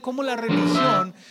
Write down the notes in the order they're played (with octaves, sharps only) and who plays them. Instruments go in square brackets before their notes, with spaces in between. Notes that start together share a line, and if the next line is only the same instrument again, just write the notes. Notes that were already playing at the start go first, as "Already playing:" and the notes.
[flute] A#4
[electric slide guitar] F3 F#3 D4
[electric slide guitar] D3 C5 E5 [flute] E6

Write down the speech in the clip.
cómo la religión